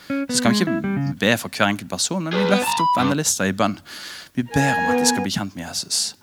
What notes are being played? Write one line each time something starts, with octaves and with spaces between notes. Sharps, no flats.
C#4
B3
G#3
E4
G3
C#3
G#4 B4
B3
A5 A#5
B5
G2
A#4 G#5
B3